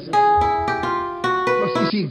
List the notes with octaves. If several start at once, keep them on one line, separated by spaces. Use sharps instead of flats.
G#4
E4
G4
F4
F#4
B4
E4